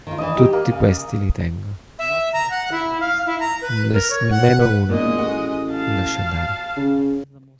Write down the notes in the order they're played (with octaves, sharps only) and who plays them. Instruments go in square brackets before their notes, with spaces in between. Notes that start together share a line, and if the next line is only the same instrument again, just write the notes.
[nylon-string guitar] D#3 F4
[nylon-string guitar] E3 D4 [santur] D#5
[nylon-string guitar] D#4 G4
[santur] A#3
[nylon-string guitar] C#3
[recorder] E5
A#5
F#5
E4
F5
E4
A#5
B4
A#4
C#5
F#5
B4
[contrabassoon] E1 [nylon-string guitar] A#2 A#3 [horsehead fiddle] G#3 D#5
[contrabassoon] A1 [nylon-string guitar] F#4
[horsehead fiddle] F5 A5
[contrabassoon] C#3